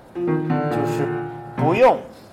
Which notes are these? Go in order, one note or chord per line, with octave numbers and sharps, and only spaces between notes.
F3
D#3
D3
A#2
C3